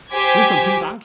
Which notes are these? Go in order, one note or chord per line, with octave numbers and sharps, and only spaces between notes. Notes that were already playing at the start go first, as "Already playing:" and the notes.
G4 C5 G#5 D6 G#6 B6